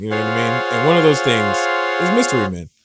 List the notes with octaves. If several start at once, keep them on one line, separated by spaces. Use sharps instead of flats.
F4 G#4 C5 C#5 F5 F#5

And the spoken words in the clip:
You know what I mean? And one of those things is Mystery Men.